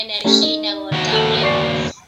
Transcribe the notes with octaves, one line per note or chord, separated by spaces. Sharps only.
A3 C#4 G4
D#4
D#2 F#4
A4 F#7
D5 C#6 C7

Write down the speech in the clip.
energía inagotable.